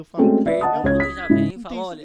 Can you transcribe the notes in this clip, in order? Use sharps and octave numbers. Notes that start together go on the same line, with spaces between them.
G#3 A3 C4 C#4 F#4
B4 D5 E5
D#5 F#5 A5 D#6
C#2 C#5 G#6
B6
G#2 C#3 E4